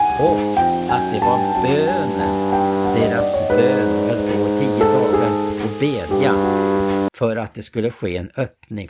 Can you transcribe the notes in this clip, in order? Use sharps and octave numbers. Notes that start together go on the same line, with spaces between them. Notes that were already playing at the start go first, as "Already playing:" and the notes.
Already playing: F#5 G#5
G#2
F2 G5
F#2 G#5
G2 A5
F#2 A5
G2 G#5
A5
G5
F#5
D#5
D5
C#5
G#2 B4
G#2
A4
G#4
G2 G4
F#4
D4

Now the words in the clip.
och att det var bönen, deras bön, de höll på i tio dagar och bedja för att det skulle ske en öppning.